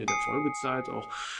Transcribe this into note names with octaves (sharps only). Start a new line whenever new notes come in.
G#5 D#6 C7 C#7